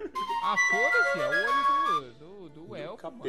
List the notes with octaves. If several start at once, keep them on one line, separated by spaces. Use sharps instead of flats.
C6
A#5
C#6
B6
F5
F6
C#5
D5
G#6
C#6
C#6
D6